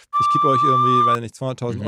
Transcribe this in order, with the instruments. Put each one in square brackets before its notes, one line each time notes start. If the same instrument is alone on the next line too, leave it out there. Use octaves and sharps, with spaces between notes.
[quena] D6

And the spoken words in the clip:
ich gebe euch irgendwie, weiß ich nicht, 200.000 Mhm.